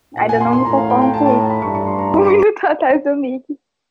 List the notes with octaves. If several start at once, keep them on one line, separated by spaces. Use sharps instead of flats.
A#2 F#5
G#5
C6
C6
A2 A#5
F5
G5
G5
A2 A5
A5
A#5
B5
G2 C#6
C#6
C6
A#5
C6
B5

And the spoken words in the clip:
ainda não me conformo com isso. Um minuto atrás do Mickey.